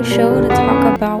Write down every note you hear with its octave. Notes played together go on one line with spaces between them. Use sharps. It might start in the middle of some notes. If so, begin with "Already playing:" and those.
Already playing: B2 A#3
G3
D3
D3 B3
C#4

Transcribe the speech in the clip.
show to talk about